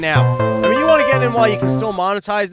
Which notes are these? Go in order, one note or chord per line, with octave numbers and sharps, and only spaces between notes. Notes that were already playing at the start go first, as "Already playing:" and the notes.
B2 C5
A2 C5
C5
D5
C5
D5
C3
B2
C3